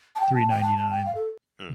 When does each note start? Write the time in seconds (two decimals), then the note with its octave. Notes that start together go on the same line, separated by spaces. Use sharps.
0.15 A5
0.20 G5
0.34 A5
0.49 G5
0.63 A5
0.76 A5
0.91 G5
1.06 F5
1.15 A4